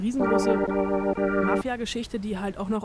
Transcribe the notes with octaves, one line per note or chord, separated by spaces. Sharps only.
G3 D4 G4 A#4
G3 D4 G4 A#4
G3 D4 G4 A#4